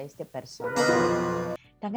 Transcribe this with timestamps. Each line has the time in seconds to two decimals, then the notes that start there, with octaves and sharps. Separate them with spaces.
0.60 A#4 B4
0.77 A#3 B3 B4 D#5 A#5 B5
0.88 B1 F2 F4 F#4 B4